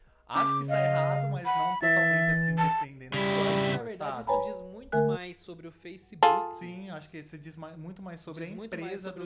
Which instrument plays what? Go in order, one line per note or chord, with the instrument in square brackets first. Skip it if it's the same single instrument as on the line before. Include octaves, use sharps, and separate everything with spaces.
[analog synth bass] C#3 [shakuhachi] D6
[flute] D#5 [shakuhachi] F5
[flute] F#5 [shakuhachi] B5
[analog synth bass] E3 [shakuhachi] E5 [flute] A6
[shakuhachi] A5
[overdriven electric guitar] C#3 E4 [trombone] G3
[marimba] B4 C#5 G5 G#5 A#5 B5
D3 A3 A#4 E5 G#5 F#6
[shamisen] F4 G#4 A4